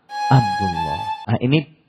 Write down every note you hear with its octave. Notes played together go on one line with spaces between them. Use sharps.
G#5
A5